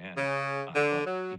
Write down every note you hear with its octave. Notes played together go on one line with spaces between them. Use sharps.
C#3
D3
F#3